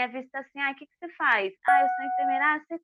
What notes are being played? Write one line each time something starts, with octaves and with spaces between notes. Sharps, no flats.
F#5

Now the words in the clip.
é vista assim, ah, o que, que você faz? Ah, eu sou enfermeira, ah, você